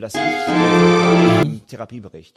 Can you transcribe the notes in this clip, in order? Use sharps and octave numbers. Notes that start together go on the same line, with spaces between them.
G#4 F5 F#5
F3 G#3 D#4 G#4 A4 D6
G3 E4 F4